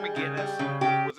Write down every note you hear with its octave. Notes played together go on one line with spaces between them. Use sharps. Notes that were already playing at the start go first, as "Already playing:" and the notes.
Already playing: G3 G#4
C#3
G3
C#3
C#3 G4